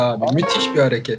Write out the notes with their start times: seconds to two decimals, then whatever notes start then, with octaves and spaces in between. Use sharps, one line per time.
0.43 C#5
0.46 A#4
0.50 C5
0.54 A4
0.58 C4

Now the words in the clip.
abi. Müthiş bir hareket.